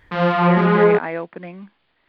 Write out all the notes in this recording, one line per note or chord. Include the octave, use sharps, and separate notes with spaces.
F3
G#3